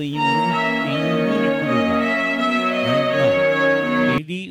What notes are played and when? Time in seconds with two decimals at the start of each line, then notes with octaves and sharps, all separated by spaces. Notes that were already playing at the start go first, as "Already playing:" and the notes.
0.15 E3 A#3 C#4 A#5
0.53 E5
0.89 D#3 A#3 C#4 D#5
1.27 C#5
1.64 F#3 A#3 C#4 D#5
2.01 E5
2.37 F#3 B3 E5
2.74 D#5
3.11 D#3 F#3 C#4 C#5
3.49 C#5
3.85 D#3 F#3 B3 C#5